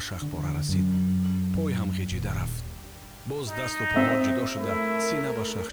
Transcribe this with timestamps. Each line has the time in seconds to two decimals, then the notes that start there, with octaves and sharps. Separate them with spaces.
0.22 D3
0.69 F#2
2.12 D#1
3.47 D#4
3.96 C4 E5
4.56 A3 E4 A#4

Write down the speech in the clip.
шахпора расид. Пой ҳам ғеҷида рафт. Боз дасту поҳо ҷудо шуда сина ба шах